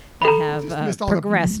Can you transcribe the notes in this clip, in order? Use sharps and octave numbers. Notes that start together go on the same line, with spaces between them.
A4 A#5 B5